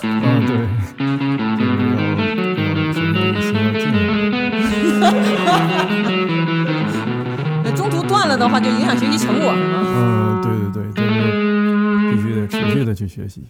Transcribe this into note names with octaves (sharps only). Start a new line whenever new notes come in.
A2
C#3
B2
C#3
C#3
A2
B2
B2
D#3
A3
F#3
D#3
D#3
E3
F#3
G#3
A3
A3
G#3
A3
G#3
B3
A3
G#3
G#3
F#3
E3
F#3
G#3
G#3
F#3
E3
E3
D#3
G#2
A2
B2
B2
C#3
D#3
C#3
C#3
B2
G#2
G#2
A2
A2
B2
B2
A2
B2
G#3
F#3
G#3
A3
G#3
A3
G#3